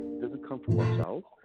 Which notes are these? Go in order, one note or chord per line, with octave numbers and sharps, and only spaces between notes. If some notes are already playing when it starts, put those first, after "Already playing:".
Already playing: A#3 D4 G4
A#2 F3 A3